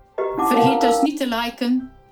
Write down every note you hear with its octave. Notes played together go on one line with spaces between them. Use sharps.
F#4 G4 B4 D#5 A#5
C#4 D#4 E4 F#5 A5 D6
A#4 C#5 F5 F#5 A5
B4 A#5
C#4 D#4 A#4 F5 E6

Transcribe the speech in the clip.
Vergeet dus niet te liken